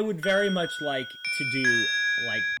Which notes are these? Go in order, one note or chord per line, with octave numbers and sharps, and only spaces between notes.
F#6
D7
G#6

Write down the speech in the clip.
would very much like to do, like,